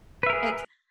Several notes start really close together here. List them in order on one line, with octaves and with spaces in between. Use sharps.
B4 E5 A#4 G#4